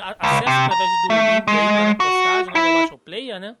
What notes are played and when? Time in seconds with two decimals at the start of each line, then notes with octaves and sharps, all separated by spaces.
0.23 C#2
0.47 C3
0.71 A#5
1.10 A3
1.48 G#3
2.00 F#4
2.55 E4